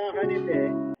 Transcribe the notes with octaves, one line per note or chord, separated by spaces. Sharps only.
G#4
C#2 F#4
C#3 G#3 E4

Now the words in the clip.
خنته